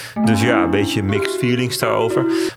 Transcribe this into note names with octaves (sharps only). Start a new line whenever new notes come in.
A3
B3
C#4
D4
E4
G4
F#4
F#4
E4
F#4